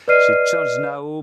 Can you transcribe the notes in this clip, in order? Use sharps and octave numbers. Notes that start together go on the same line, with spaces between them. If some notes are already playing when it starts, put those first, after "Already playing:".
B4 D5 D#5 F6 C7 D#7